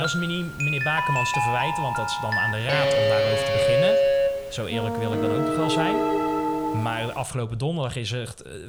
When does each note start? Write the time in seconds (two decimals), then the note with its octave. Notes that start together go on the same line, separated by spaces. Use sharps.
0.04 F6
0.60 D#7
0.81 A6
0.98 B5
1.16 E7
1.34 G#5
1.60 A#5
1.95 F6
2.32 A6
2.69 C#5 F5
4.69 A#3
5.13 D#3 G#4 E5
5.62 A5